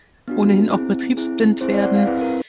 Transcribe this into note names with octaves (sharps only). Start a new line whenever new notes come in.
B3 D4 F#4
C4 E4 G#4
C4 E4 G#4
C4 E4 G#4 C5
D5
F#5
F5
C4 E4 G#4 B4
A#4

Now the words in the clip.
ohnehin auch betriebsblind werden.